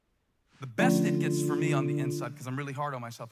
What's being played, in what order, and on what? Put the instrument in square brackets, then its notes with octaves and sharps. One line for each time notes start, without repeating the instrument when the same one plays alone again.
[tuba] D3 [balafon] F3 A3 C#4 [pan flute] F4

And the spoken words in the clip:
The best it gets for me on the inside, because I'm really hard on myself